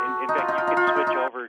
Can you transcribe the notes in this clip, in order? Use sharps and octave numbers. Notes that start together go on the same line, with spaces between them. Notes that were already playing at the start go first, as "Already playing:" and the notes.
Already playing: F#4 A4
D#4
F4
D#4
F4
D#4
F4
D#4
F4
D#4